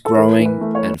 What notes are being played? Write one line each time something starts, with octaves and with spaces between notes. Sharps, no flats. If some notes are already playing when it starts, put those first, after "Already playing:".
A4
E3 A#4
E3
B4
A3
C#5